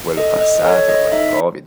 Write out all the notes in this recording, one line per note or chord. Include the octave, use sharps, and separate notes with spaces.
A4 D#5
D#5
A4 C#5
D#5
D#4 E5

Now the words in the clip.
quello passato con il Covid